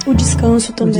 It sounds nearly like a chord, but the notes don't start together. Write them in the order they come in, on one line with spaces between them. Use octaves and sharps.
E2 A2 C#3